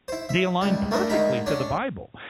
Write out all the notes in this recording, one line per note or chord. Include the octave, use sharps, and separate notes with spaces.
E4 C5
E5
C#2 G3
A3 A#3 D4 E4
D2 D#3 G#3 A#5 B5
C#4 D4 C#5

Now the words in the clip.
They align perfectly to the Bible